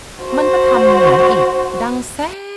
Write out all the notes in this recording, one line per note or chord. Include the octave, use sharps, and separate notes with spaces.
F#4 C5